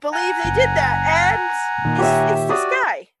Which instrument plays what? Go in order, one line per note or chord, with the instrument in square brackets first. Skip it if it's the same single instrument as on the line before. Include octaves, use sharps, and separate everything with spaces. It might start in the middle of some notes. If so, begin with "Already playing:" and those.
[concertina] F#5 G#5 A#5
[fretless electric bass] F#1
A#2 D#3
[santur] G4 C#5 E5
[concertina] F#4 D5 [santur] D#6